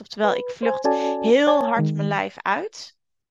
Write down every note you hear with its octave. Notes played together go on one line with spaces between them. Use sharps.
B4
C5 G#5
C#4 F#4 A4 D5 G#5 A5
C#5 G#5 A5
D#3 G#3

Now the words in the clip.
Oftewel, ik vlucht heel hard mijn lijf uit.